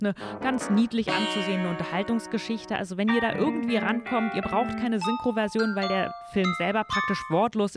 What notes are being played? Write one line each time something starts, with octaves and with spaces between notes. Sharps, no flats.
G#2 G3 A3
D2 D3 B4 F#5
F#3 A#3 B3 C#4 D#4 D5
F#3 D#4
G5 A#5 D6
D3 G3
A#3
A3 G#4 D5
F#4 G4 F5
A3 G4 E5
A5 D#6
F6 G6
F5 D6
D#6 E6 C7
C6 D6 D#6 A6 C#7